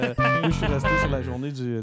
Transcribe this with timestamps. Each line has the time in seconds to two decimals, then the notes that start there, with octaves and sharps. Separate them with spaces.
0.18 C3 D5
0.34 E3
0.50 F1
0.68 F1
0.84 G1 C5
1.01 F2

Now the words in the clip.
moi, je suis resté sur la journée du.